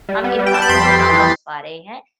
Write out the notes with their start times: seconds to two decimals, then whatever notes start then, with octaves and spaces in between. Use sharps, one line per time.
0.09 G3
0.24 B3
0.39 G3
0.46 G5
0.54 G3 A5
0.62 B5
0.69 F2 C6
0.84 G3
0.99 E3
1.14 E3